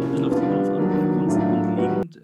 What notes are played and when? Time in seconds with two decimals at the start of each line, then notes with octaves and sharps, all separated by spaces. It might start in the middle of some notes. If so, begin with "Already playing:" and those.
Already playing: C3 F3 A#3 C#4 E4
0.29 G3 B3 D4 F4
0.78 D#3 F#3 A#3 D4
1.26 A2 F#3 A3 D4 F4
1.76 G3 B3 D#4 F#4